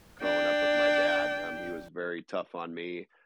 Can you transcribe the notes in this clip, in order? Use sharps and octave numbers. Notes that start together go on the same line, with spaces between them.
D4 G5